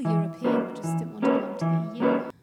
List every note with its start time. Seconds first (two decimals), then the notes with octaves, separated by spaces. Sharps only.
0.05 E3
0.44 A#3 C#4 F#4 B4
0.84 E3
1.22 A#3 C#4 F#4 B4
1.61 E3
2.00 A#3 C#4 F#4 B4